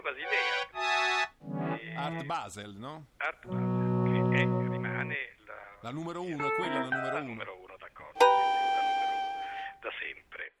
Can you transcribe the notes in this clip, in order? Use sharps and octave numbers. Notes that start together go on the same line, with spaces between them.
B4 C#5 F#5 G5
F#4 E5 G#5 A5 D#6
D3 E3 G3 B3 C#4
E3
B2 F#3
A4
C4 E4 A#4
D#5 E5 F#5 G5
G4 B4 G5 A#5